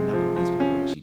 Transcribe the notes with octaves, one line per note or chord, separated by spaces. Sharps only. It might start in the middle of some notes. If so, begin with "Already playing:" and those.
Already playing: C3 G#3
F3
F3
C#4